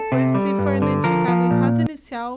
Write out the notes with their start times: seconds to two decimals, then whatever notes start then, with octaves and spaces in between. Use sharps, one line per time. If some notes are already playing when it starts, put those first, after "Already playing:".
Already playing: A4
0.12 C3
0.34 G3
0.59 G2
0.82 D3
1.04 F3 A#4
1.28 F3
1.51 A#2